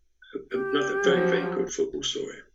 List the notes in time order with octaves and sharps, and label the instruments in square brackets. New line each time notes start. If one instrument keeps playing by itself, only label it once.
[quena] G4
[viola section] F3 F#3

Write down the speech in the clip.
another very very good football story.